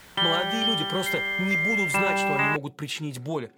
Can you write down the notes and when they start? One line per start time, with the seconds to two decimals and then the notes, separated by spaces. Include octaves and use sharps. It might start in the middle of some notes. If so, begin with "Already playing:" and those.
0.17 G3 G7
0.62 G7
1.06 C7
1.51 C7
1.94 G3 E7
2.39 G#3 E7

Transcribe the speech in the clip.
Молодые люди просто не будут знать, что они могут причинить боль.